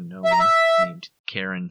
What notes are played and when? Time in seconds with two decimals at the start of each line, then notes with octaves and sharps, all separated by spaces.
0.25 E5
0.32 A#5
0.40 E5